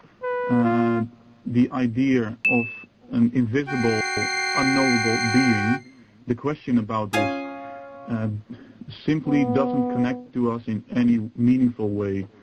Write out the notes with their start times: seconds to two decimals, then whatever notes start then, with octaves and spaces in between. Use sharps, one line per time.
0.23 B4
0.64 F4
2.45 E7
3.67 F#4 G5 C7
7.13 C#4 F4 F5 G#5 D#6
9.27 B3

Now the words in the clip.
Uh, the idea of an invisible, unknowable being, the question about this uh, simply doesn't connect to us in any meaningful way.